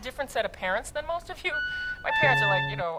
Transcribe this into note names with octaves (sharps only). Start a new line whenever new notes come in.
F#6
A5
C#3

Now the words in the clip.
different set of parents than most of you. My parents are like, you know,